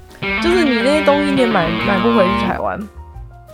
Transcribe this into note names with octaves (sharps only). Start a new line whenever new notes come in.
G3
A3
A#3
A#3
G3
F#3
D3
A2
A#2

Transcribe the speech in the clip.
就是你那些东西你也买买不回去台湾，